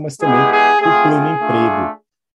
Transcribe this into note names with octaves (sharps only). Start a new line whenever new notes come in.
G#3 B3 E4 G4 G#4
G#4
A3 C4 F4 G#4
G#4
A3 D4 F4